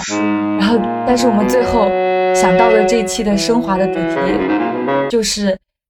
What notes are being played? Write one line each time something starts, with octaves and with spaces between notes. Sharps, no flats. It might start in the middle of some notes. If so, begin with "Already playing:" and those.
G#2
A#2
A#2
B2
F#3
E3
F#3
E3
C#3
G#2
F#2
G#2
A#2
B2
C#3